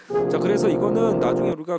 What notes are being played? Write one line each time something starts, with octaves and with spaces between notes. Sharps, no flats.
D2 C3 F3 A#3 G#4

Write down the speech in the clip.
자, 그래서 이거는 나중에 우리가